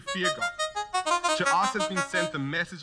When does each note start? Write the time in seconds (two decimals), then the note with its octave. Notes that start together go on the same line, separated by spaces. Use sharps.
0.08 C#5
0.24 D#5
0.41 F5
0.59 D#5
0.76 G#4
0.94 F#4
1.06 D#4
1.10 F4
1.24 F4
1.28 D#4
1.46 C#4
1.63 C4
1.79 D#4
1.96 C#4
2.14 D#4